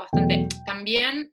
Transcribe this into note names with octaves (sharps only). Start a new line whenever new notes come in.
E2 B2 F#3 A3 G5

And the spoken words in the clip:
bastante. También